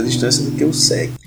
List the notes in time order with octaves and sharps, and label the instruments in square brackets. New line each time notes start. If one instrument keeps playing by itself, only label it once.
[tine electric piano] B2 D3 B3 D4 E4